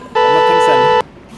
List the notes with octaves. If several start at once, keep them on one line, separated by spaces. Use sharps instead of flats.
A4 B4